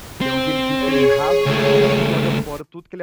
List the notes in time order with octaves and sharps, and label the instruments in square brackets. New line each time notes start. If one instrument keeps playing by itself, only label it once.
[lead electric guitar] C4
[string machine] G#4 C#5
[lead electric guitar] C#2 A3